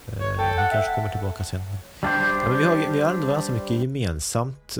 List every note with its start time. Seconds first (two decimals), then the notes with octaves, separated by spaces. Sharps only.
0.20 C#5
0.38 A4 G5
0.58 F#5
0.71 E5
2.03 G3 D4 G4 C5